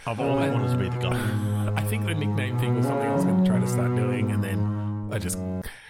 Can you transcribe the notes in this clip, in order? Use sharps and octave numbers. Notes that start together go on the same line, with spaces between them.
C#3
B2
B2
G#2
G#2
B2
C#3
F#3
B2
G#2
G#2
F#2